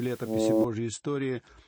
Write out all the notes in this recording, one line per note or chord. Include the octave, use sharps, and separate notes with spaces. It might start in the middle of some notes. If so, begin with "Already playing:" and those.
A2